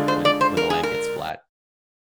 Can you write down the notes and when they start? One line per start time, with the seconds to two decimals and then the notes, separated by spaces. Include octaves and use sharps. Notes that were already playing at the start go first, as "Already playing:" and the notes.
Already playing: D3 G#3 D4 F4
0.08 C5
0.25 D5
0.41 C5
0.57 A#4
0.70 G#4
0.83 A#4